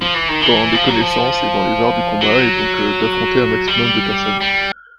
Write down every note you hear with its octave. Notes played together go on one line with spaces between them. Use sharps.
F3
E3
D#3
E3
F3
F#3
F3
F#3
G3
G3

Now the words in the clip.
dans les connaissances et dans les arts du combat, et donc d'affronter un maximum de personnes.